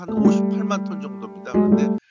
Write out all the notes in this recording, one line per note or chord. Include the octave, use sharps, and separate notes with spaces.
A3
G#3
G3 A3
F#3 G#3
G#3
G3 A3